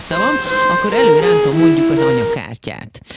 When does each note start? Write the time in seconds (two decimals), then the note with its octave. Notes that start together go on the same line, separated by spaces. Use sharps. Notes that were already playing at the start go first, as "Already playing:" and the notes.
0.13 C5
0.50 C5
0.92 A#4
1.24 G#4
1.56 E4
1.98 A#4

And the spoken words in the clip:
szavam, akkor előrántom mondjuk az anyakártyát,